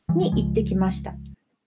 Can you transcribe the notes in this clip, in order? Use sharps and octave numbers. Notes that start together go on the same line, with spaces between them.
E3 G3
G3
C#2 C#3 F3 G#3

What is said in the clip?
に行ってきました。